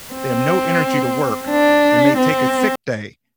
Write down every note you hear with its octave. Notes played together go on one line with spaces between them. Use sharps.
C4
D4
C4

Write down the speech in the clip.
they have no energy to work and may take a sick day,